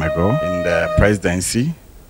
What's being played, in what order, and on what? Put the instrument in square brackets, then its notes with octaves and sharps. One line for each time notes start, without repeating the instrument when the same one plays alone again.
[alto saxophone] D#5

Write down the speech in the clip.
ago in the presidency.